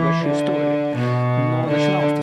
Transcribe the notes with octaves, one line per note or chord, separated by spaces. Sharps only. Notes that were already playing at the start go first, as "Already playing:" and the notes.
Already playing: E3
D3
B2
D3